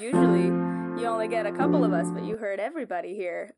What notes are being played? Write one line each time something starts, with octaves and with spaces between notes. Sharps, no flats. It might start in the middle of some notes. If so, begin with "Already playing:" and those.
F3 A3 C4 F4
F3 A3 D4 F#4